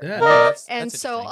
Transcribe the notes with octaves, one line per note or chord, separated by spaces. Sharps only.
A#4 D5 D#5